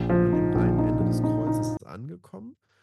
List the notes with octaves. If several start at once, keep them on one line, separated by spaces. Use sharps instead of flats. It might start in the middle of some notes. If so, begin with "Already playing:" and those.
Already playing: A#1
F3
D#4
A#1
D#4
A#1
D#4
D#4